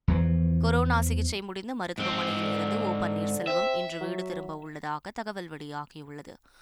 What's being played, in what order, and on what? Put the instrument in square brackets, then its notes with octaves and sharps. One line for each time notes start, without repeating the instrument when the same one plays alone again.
[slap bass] E2 E3 F3
[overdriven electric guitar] G#2 C4
[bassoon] D3
[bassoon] C4 [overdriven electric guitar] E5
[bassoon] F#3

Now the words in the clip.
கொரோனா சிகிச்சை முடிந்து மருத்துவமனையில் இருந்து ஓ பன்னீர்செல்வம் இன்று வீடு திரும்ப உள்ளதாக தகவல் வெளியாகியுள்ளது.